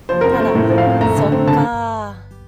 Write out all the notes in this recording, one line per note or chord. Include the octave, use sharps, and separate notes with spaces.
F3 C5
C4 A#4
C5
A3
A2 C5
F3
F5
C4
A3 A#5
D3
C4
D3 A5